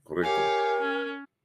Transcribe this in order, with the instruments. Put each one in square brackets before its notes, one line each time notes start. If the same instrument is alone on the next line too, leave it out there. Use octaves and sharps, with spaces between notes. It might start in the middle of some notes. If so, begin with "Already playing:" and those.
[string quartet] G4 C#5 F5 [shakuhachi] A#4 [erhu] G#5
[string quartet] C#4